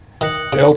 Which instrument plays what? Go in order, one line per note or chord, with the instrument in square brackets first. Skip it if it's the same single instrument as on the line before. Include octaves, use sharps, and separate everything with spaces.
[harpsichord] D#3 [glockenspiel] D#6 F#6 A#6 C#7 F#7
[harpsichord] C#3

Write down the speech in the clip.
El